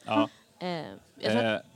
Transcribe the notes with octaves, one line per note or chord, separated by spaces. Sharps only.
D4